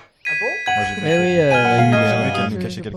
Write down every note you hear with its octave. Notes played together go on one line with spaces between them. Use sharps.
G#6 B6 D#7
F#5 G#6 D#7 F#7
G#6 D#7 F#7
G#5 F6 G#6 D#7
F#5
F5
D#5 F6 G#6 D#7
D#6